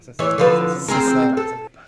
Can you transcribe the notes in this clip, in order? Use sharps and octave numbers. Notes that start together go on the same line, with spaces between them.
E3 C#5
D3 F3 B4
C4 G#4 A#4
A4